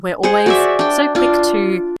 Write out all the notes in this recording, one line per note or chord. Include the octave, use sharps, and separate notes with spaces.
G#4 C5 F#5
F#4 D5 E5
D4 G5
D4 F4